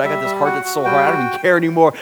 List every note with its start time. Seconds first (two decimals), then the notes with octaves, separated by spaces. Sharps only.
0.04 G3 E5
0.24 G3
0.45 F#4 F#5
0.65 F#4
0.85 G3 G5
1.05 F#4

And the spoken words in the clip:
I got this heart that's so hard. I don't even care anymore.